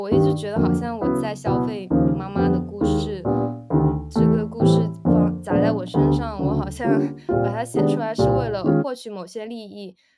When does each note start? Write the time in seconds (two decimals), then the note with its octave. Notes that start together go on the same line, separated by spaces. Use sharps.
0.12 G2 D#3 G3
0.56 F2 D3 F#3 A#3
1.01 C#3 F#3 B3 E4
1.46 B2 F#3 B3 E4
1.90 D#2 C#3 F3 A#3 D#4
2.36 F2 D3 G3 B3
2.81 D#2 D#3 G#3
3.25 A#2 G3 B3 D4
3.70 D2 C3 D#3
4.15 E2 C3 E3 A3
4.60 A2 E3 G3 C4
5.05 F2 D3 F3 A#3 D4
5.50 A#2 F3 G#3 B3 D4
5.94 D2 D3 G3 B3
6.39 D2 C#3 F#3
6.84 D3 G3 A#3 C#4 F4
7.29 A#2 G3 C4 F4
7.74 C3 D#3 G#3 B3 D4
8.18 C2 A#2 G3
8.64 D#3 G#3 C#4 F4